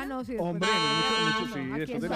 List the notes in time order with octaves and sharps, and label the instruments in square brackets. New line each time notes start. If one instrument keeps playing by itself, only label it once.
[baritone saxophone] A3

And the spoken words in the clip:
Ah, no, sí, después Hombre, de la mucho- todo el mucho, mundo. sí, Aquí después es de la.